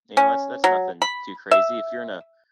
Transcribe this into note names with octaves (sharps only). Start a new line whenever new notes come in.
C#4
F#3
B5
E5